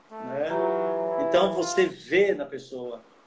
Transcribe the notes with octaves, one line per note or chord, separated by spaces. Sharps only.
A3
E3 F#3 F4 G4 A#5
E4
F4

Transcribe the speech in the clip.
né, então você vê na pessoa